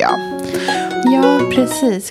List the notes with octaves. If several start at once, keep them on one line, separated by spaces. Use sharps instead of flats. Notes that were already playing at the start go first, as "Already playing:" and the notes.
F#3 G#5
C#4
F#3
G#5
E4 F#5
F#5
F#3
A#5
F#3
B4
B2 C#5
D#4 E5
A#5